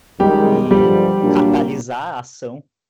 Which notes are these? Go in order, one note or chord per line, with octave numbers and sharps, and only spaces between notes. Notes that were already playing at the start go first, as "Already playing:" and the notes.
F#2 D#3 G3 G#3 G4
G2 D3 F3 G3 G4
A#2 F#3 A#3 D4